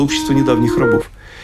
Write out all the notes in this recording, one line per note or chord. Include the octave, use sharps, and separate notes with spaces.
D#4
F4
A#4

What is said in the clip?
общество недавних рабов.